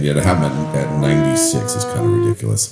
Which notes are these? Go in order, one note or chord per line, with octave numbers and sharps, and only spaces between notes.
D#4
D#3
E4
B3
F4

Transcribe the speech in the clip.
Yeah, to have him at, at 96 is kind of ridiculous.